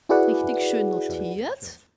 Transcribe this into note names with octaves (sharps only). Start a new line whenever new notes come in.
E4 F#4 G#4 B4 D5 F#5